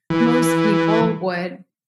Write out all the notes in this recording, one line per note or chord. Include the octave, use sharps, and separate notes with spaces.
E3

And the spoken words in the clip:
most people would